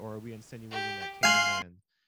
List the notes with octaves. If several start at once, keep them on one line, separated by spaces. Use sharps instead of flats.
G4
F5 G#5 C6 F#6